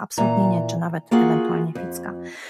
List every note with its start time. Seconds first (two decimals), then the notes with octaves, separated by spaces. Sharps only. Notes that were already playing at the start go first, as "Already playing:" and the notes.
0.18 A#2 E3 A#5
1.11 A#3 F4 F#4 G#4 F#5
1.75 F2